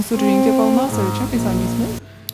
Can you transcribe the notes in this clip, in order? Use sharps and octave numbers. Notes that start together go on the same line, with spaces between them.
C4
G#2
A#1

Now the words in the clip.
surgindo e eu falo, nossa, eu tinha pensado nisso mesmo?